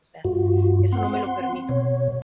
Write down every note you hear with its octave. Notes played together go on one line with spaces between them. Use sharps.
G2 F4 F#4
C4 F#5 C6
B2 C#5